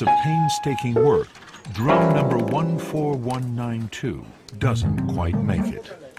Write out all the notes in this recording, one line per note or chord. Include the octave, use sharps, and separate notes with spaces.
G#5
A4
E3 F3 G3 C#4 E4 A#4
A#2
F2 G#2 D#3 G#3
G#1 F#2 C3 C4
F2
A#2 D3 G3 A3
G3 A3 A#3